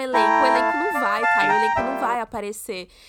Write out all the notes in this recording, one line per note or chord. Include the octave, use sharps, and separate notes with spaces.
A3 E4 G5 A#5
F5 A5
D5 F5
F5 A5
G5 A#5
G3 A#3 F4 E5 G5